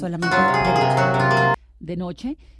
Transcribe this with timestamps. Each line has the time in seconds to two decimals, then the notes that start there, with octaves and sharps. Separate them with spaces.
0.22 F#4
0.31 F#3 F4
0.48 C3
0.54 G#4
0.64 A#3
0.76 G#4
0.81 C3
0.97 F#3 F#4
1.14 C3
1.20 F4
1.31 A#3
1.37 F4